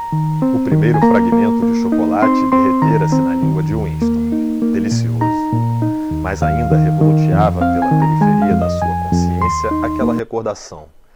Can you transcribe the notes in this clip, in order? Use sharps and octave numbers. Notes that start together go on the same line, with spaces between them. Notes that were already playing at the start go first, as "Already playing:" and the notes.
Already playing: A#5
D#3
C4
D#3
G#5
A#3 A#5
A#3
A#3
D#4
C4 C6
C4 C6
D#3 A#5
C4
D#3
D#2
A#3
D#4
A#3
A#2
D#4 A#5
A#2
D#4
D#2
D#2 F5
D#3
D#3
F2
C4 F5
G#5
D#3
A#5
G#3 G#5
F5
F2
D#5
F2 G#5
F2
D#2 C6
D#4
A#3